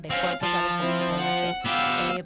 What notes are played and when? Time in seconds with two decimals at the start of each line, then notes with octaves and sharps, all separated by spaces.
0.10 C4 C#4 F5
0.43 F3 A5
0.82 C4 E4
1.19 F#5
1.65 B3 G4 F5 E6